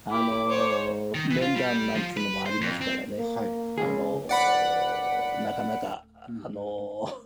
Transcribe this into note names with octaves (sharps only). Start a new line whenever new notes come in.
E4 G4 D6
C5 C#5
D#3
E3
F4
G3
F3
B4
C5
F2
C4
A#3
C#2 G#4
D5 F#5 B5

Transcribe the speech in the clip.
あの面談なんつうのもありますからねはい。あのなかなか、うんあの